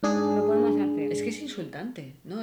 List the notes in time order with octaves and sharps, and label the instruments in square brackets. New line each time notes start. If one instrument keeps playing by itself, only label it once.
[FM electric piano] G#2 D4 G#4